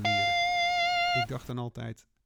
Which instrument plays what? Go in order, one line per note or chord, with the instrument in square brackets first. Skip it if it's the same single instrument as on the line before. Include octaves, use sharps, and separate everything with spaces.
[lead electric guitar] F5